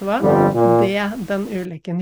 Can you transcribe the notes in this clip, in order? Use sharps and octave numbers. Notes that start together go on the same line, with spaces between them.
G1 F2 D3 G3
A#2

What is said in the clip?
du hva. Det den ulykken